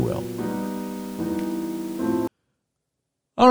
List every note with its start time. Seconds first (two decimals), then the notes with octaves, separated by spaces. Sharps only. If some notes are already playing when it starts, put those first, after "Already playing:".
Already playing: A#2 F#3 B3
0.38 G3 B3 D#4
1.18 E3 G3 B3 D#4
1.98 A2 F3 A3 C4 E4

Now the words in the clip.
will. All